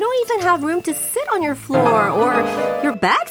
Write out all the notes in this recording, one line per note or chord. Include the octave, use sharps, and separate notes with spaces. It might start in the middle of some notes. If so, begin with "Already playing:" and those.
A#1 A#2 D#3 F3 C4 F5
G#5 A5 D6 D#6
D4 B4
G#3 A#3 B3 G#5 D#6
B4 D5 D#5 F5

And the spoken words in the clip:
don't even have room to sit on your floor or your bed